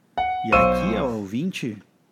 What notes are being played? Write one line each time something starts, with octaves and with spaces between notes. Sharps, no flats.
F#5
B1 C5 F5 C#6 E6 D#7